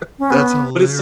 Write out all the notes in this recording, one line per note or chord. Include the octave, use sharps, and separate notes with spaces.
C#4
B3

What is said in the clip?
that's hilarious.